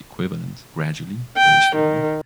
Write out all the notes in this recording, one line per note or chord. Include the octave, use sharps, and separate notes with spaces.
G5
D#3